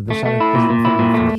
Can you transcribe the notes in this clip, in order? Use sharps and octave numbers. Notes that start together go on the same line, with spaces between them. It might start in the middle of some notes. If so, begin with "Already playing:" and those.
A3
A3
E4
A#2
A#2
E4
A#2
A3